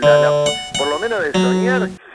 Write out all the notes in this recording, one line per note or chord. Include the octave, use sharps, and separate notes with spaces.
D3
F#5
F#5
F#3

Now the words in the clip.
la- por lo menos de soñar